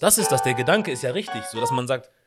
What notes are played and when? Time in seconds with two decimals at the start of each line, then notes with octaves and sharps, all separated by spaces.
0.19 A4 B4 D5 G5
1.27 C#5 F#5 C#6
1.55 A#4 A#5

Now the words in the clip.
Das ist das. Der Gedanke ist ja richtig, so dass man sagt,